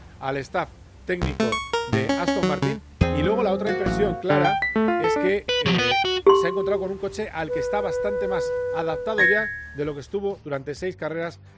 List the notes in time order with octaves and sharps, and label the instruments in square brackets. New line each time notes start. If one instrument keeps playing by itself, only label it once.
[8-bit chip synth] C2
A3
C#6
A#4
A2
C#4
C#4
F#3
C#3
[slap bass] E2 [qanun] C4 G#4
[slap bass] G3
[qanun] A#3 F#4
[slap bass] A1 F#3
[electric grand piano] D3
G5
B6
A3
F4
A4
D4
[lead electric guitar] B4
F3 F#3
B3 B4
G5
F#4
[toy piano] G4 C6
[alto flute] B4
[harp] G#6 A#6 C#7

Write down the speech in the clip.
al staff técnico de Aston Martin. Y luego la otra impresión clara es que eh, se ha encontrado con un coche al que está bastante más adaptado ya de lo que estuvo durante seis carreras